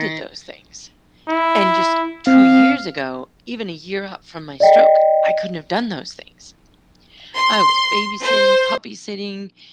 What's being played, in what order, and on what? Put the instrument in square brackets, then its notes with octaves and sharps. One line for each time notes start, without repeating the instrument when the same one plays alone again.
[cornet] E4
[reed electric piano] C4 [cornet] F5
[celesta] D5 D#5 G5
[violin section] C6
C5